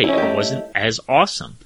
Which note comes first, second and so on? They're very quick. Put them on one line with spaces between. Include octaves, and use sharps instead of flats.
E4 C#4 D#5 G4 A3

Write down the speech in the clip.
It wasn't as awesome.